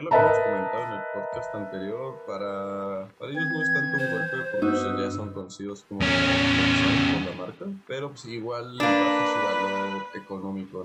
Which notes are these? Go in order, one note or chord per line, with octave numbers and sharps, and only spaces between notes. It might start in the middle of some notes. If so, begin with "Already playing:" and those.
A#4 B4 D#5 E5 A5 A#5
E3 C4 G#6
C5
G2 B3 D#4 F#4 E6
E2 C#4
A#3 D4 B4